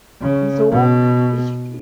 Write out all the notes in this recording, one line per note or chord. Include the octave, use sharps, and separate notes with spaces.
C#3
B2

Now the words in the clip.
so, ich